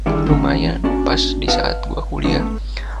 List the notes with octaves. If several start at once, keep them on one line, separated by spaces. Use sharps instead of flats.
D3 D#3 G3 G#3 E4 D5
E2 A3 C#4 D#4
A#3 C#4 D4 F#4 D5
B4 D#5 F5 F#5 A5
F3 A3 B3 C#4 D#4
A3